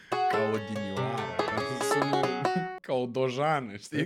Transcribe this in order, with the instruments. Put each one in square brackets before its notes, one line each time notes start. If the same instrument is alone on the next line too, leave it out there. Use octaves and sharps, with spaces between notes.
[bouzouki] F#4 [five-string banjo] G#4
[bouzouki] G#3 [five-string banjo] A4
[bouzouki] C#4
C#4
C3
A3
[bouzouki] E3 [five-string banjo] G#4
[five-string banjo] A4
[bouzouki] C#4 [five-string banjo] G#4
[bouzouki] G#3 [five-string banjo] G#4
[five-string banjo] A4
[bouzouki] C#4 [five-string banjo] G#4
[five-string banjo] F#4
[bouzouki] F#3 [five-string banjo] G#4
[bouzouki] F#3 [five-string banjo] F#4